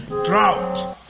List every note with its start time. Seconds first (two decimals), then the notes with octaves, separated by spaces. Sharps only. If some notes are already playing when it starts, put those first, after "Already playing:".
0.11 C4 G#4
0.55 F#3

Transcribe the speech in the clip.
drought.